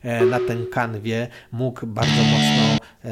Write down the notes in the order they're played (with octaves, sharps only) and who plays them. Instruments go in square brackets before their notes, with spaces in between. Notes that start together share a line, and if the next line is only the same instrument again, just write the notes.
[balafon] F#4
[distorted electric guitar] D2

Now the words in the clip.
na ten kanwie mógł bardzo mocno,